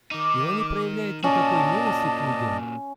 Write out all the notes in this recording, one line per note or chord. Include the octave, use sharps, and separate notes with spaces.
D#3 D#4 D6
A#2 C#4 F#4 D5 D#5 A5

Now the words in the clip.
и он не проявляет никакой милости к людям,